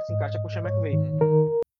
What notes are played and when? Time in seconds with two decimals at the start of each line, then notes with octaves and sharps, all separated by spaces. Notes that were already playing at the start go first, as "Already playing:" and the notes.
Already playing: D#5
0.09 G#2
0.37 G#2
0.64 G#2 C#5
0.93 D#3
1.21 D#3 A#4